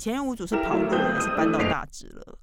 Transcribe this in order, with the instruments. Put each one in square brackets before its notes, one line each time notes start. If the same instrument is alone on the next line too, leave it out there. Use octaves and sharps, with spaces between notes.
[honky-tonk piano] E4 G4 A#4 E7
F#3 A3 E4 F4
G3 B3 C4 D#6 F#6 G6
D#6 E6 D#7
E3 A3 D4
F#1 A#2 C5 C7 D7 F7